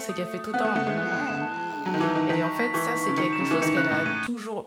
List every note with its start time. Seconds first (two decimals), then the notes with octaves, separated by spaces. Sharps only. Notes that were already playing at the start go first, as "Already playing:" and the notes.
Already playing: A3
0.09 D#6
0.24 D#6
0.39 D#6
0.53 B3 F#6
0.64 A3
0.68 F#6
0.76 A3
0.83 G#3 F#6
0.98 F#6
1.12 F#6
1.27 E7
1.42 A5
1.57 A5
1.70 A5
1.86 F#3 A5
1.94 D#3
2.00 E3 A5
2.15 D#3 A5
2.30 D#3 B6
2.44 C#6
2.59 B6
2.74 E3 C#6
2.88 B6
3.04 C#3 C#6
3.17 D#3 C#7
3.33 E7
3.40 C#3
3.47 E3 E7
3.62 D#3 C#7
3.77 C#3 F#6
3.91 A2 F#6
4.05 A2 D#7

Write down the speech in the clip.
c'est qu'elle fait tout le temps. Et en fait, ça, c'est quelque chose qu'elle a toujours